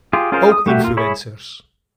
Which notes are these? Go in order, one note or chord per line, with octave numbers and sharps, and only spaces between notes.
F4 G4 G#4
C#4 F4 G#4 A#4 C5
D#6
G3 A3 F#4 G4 E5
A#3 F4
E4 G#4 C#5 B5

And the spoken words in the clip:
Ook influencers.